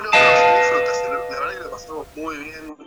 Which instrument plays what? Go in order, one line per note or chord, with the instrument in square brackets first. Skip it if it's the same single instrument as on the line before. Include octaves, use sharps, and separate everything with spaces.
[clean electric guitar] B4 D#5 F5 A5